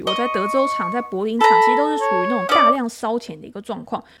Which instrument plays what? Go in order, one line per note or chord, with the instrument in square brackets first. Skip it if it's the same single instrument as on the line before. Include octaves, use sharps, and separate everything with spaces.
[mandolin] D#5 [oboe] C#6
[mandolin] A4 A#5 [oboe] B5
[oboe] C#5
[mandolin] C#4 D5 [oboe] D#5